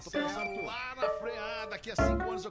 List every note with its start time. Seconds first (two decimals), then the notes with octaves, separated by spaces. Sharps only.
0.13 D4 D5 A6
0.36 F5 D7
1.02 A4 D5 D#5
1.98 G1 C2 A2 C#4 F4 E5
2.20 F#4